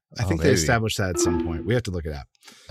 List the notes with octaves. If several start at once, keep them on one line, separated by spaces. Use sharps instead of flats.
F4
E4
B3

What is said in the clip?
I Oh, think they established that at some point. We have to look it up.